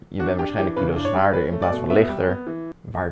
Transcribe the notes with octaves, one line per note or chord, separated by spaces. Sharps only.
D4 F#4
D4 G4
E3 G4
C#3 B4
D4
C#5
G3
C#4 B4
A3
D5
B2
B3 E5
G3
B3
E3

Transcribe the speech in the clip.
je bent waarschijnlijk kilo zwaarder in plaats van lichter. Waar